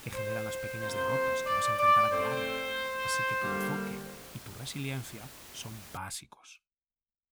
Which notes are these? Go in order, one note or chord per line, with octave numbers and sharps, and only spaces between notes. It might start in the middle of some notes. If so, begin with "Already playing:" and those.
C5
C3 F3 A#3 C5
D5
D5
A2 A3 C4 C5
G2 D3 G3 A#3